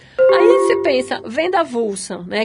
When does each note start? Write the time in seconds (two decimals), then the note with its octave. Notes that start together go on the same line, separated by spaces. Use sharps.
0.19 C5
0.29 G4
0.40 F4
0.50 G4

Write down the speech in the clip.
Aí você pensa, venda avulsa, né?